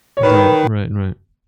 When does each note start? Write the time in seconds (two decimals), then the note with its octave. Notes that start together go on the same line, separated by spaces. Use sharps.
0.17 C#5
0.22 D#3 B4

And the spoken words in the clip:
right, right, right.